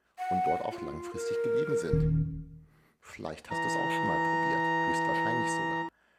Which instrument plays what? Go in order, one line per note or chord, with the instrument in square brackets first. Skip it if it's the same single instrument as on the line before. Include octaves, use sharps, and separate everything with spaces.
[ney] F#5
F4
A#4
[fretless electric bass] D#1 D#3 C#4
[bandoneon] E3 A#5